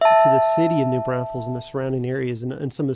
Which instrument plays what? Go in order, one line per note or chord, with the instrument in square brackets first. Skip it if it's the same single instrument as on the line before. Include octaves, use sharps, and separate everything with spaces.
[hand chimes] E5 A5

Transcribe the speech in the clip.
to the city of New Braunfels and the surrounding areas and, and some of the